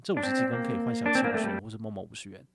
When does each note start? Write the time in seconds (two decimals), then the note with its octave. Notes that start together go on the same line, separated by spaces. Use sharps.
0.17 D4
0.23 C4
0.53 A#3
1.06 D4
1.15 C4
1.24 A#3
1.34 A3
1.44 G3